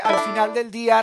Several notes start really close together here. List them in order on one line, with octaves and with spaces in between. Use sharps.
A4 E4 D5 D4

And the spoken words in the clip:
al final del día